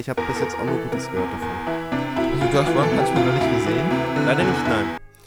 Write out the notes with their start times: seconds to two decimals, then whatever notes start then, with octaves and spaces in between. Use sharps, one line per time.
0.17 E2 A#4
0.36 A4
0.42 E2 A#4
0.67 E3 A4
0.92 C3 A#4
1.17 E2
1.42 E2
1.67 E3 E4
1.92 C3 D4
2.16 D2 E4
2.41 D2 F4
2.66 E3 F4
2.83 A4
2.91 C3
3.00 G4
3.16 D2 F4
3.41 D2 E4
3.66 E3
3.91 C3
4.16 D3
4.40 E2
4.65 E2 E4